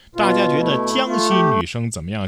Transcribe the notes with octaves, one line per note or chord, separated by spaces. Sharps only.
B2 F4
A3 E4
A3 F4
G4